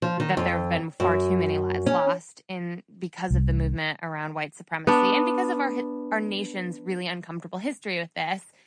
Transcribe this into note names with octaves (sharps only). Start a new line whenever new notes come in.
F3
D#3
F2
F#2
C#4
C2
B3 D4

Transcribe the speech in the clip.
that there have been far too many lives lost in because of the movement around white supremacy and because of our our nation's really uncomfortable history with this.